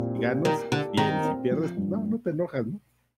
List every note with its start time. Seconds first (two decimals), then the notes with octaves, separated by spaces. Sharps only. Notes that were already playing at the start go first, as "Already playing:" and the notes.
Already playing: A#2 C4 G4
0.19 G4
0.45 D#3 A#4
0.72 D3 G4
0.97 D#3 C4
1.25 C4
1.51 F3
1.77 G2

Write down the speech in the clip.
Si ganas, pues bien, y si pierdes, pues no, no te enojas, ¿no?